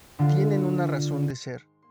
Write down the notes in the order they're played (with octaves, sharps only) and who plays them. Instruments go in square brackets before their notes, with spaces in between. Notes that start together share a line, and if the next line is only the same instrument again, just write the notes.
[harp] D3 F4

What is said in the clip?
tienen una razón de ser.